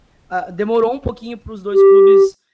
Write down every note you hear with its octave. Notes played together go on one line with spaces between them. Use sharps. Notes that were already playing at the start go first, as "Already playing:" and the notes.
G4